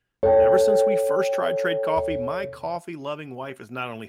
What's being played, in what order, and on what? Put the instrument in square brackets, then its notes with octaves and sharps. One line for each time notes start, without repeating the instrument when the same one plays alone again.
[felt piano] A4 G5 [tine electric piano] C#5